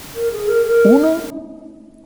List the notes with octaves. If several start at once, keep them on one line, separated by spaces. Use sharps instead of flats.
A#4
G#4
A#4
A#4